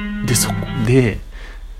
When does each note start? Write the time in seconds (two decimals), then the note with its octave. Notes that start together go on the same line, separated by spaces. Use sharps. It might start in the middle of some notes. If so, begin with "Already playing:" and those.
Already playing: G#3
0.27 G#2 E3 G3
0.66 E3 G3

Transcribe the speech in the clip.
でそこで